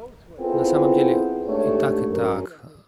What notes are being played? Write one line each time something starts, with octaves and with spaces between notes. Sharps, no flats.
B3 C4 E4 F4 G#4 A4
G#2 A3 D4 G4 C#5
F#2 A#4